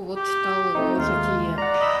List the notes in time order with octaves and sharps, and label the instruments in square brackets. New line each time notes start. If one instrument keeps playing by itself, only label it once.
[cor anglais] G4
[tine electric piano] A3 C4 D#4
[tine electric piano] D#2 G#3 [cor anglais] F4
[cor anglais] D5 [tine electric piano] F#5 A#5
[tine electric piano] D#5 B5 E6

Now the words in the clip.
вот читал его житие.